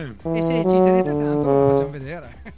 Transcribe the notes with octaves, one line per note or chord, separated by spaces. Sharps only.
E3
F#3
D3
C#3